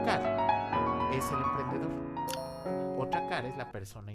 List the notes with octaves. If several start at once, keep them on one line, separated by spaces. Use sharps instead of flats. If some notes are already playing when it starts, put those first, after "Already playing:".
Already playing: G#2 F#3 A#3 C#4 G#5
F#5
E5
A#5
G#5
E2 B2 A#3 C#4 B5
C#6
B5
C#6
D#6
C#6
E2 C#3 E3
A#5
C#3 F#3 C#4
G#5